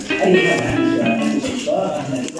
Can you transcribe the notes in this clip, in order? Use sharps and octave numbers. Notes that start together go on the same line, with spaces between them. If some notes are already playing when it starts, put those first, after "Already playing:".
D#4 G4
F#4 A#4
A#2
E4
B1 D#4
A3